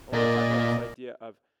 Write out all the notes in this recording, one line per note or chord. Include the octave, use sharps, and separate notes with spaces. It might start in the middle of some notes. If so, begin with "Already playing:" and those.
A#2 A#4 D5 D#5